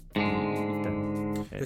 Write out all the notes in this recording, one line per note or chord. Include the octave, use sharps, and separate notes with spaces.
G#2 D3 G#3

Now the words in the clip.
i, i, i ten. Ja